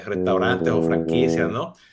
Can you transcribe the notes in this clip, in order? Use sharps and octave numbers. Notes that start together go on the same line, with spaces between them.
F#2
E2
E2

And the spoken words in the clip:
restaurantes o franquicias, ¿no?